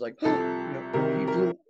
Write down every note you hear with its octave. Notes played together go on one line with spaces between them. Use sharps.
C2 C3 F3 A4
C2 C3 D#3 A#4
A#4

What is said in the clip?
like, oh, you know, he flew